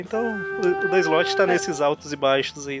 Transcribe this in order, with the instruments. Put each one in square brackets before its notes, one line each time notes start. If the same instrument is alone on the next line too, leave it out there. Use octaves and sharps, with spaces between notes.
[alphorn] G4 [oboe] G5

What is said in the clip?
Então o, o da Slot tá nesses altos e baixos aí.